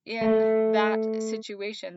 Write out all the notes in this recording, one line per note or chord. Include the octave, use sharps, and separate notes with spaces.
A3